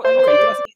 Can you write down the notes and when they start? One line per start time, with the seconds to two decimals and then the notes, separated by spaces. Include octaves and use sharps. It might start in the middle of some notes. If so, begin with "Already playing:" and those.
0.05 C5
0.19 C5
0.28 D5